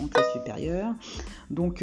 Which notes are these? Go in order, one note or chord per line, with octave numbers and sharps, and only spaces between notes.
B4 D#5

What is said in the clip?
en classe supérieure. Donc